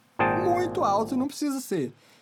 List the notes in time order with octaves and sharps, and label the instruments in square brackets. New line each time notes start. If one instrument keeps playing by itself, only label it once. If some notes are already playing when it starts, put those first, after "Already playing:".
[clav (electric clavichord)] G#1 A#2 G#4 C5 G5 A5